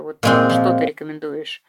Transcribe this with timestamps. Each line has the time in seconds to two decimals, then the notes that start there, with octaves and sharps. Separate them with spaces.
0.23 A#2 G#3 C4
0.50 F3